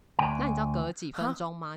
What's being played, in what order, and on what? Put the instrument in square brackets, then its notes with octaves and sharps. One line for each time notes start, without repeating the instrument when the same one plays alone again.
[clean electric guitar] D2 G5 G#5